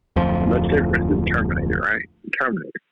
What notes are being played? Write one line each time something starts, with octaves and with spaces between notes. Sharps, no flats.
D1 F2 F3